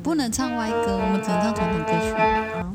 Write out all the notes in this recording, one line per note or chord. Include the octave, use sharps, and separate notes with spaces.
D#4
A#3
A3
G#3
A3
A3
A3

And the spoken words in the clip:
不能唱歪歌，我们只能唱传统歌曲，啊。